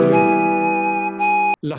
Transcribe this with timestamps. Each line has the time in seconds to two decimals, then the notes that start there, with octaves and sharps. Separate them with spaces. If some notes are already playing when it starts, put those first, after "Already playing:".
Already playing: E3 G3 B3 E4
0.12 G#5
1.18 G#5